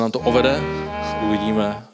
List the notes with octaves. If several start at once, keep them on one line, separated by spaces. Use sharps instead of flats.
D#2 D#3 G#3
G3
D#2 D#3 G#3